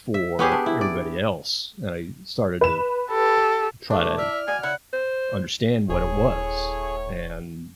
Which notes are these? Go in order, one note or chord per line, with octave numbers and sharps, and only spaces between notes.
E5
B3 C#4 G4 G#4
D4
E4
D5
B4 E7
G4 A4
A3 D4
E4 D5 E5 F6
B2 D5 G#5
C#3 E4 F#5
C5
D#1 A2 G#4 C#5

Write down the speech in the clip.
for everybody else. And I started to try to understand what it was. And